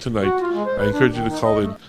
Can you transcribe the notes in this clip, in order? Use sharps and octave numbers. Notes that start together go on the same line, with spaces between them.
F#4
F4
G#3
C5
B4
D4
D#3
D#4
D#5
A3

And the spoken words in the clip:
tonight, I encourage you to call in.